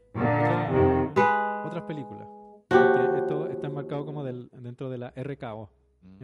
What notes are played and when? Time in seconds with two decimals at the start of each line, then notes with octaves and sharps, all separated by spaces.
0.16 A#2 D3
0.70 F2 C3 D#3
1.16 G#3 B4
2.71 D#2 F3 F#4 G4 D5